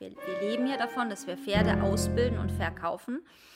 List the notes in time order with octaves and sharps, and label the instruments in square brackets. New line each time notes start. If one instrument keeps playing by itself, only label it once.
[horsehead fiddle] C#5 D5
A#4 G5
C#4
[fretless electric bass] F1 F3 G#3 [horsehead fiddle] F#4 D5
[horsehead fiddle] C5
F#3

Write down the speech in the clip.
Wir, wir leben ja davon, dass wir Pferde ausbilden und verkaufen.